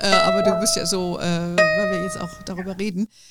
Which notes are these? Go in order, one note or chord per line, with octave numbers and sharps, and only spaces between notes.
E5
D#5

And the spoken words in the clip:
Äh, aber ja. du bist ja so, äh, weil wir jetzt auch darüber reden.